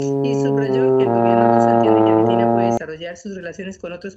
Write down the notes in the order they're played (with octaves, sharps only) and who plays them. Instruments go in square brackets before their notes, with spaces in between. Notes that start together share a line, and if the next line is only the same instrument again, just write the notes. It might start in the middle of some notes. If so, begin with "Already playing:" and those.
Already playing: [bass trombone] C#3
C3
A#2
A2
A#2